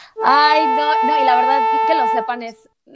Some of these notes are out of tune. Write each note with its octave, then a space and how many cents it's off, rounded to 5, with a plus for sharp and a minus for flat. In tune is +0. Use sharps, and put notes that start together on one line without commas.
A4 +15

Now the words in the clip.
ay, no, no, y la verdad que lo sepan es,